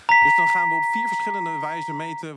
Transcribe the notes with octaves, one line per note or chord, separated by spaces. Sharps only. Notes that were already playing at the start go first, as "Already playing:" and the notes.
A#5 B6